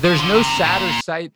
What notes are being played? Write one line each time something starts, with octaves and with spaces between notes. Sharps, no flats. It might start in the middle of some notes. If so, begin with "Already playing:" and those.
F3
D3
C3
A#2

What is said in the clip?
there's no sadder sight